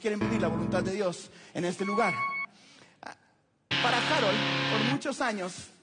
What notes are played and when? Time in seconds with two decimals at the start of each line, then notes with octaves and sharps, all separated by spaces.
0.21 C2 A2
1.79 C#6
3.72 C#3 F3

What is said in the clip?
quieren vivir la voluntad de Dios en este lugar? Para Harold, por muchos años,